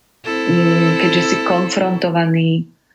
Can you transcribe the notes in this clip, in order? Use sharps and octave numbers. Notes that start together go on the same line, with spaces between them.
C4 E4 A4